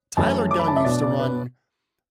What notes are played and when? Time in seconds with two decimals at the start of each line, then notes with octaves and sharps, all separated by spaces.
0.17 F#2 E3 A3 E4 A5
0.51 D6
0.59 B5
0.68 A5
0.76 E5
0.85 B2 B3 D4 D5
1.02 D5
1.20 B4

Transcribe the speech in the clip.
Tyler Dunn used to run